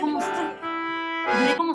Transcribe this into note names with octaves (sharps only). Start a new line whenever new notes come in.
A2 D3 G3
E4
F#2 B4 G#5